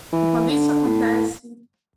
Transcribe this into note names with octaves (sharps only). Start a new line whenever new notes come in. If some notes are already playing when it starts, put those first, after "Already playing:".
E3
D3
A2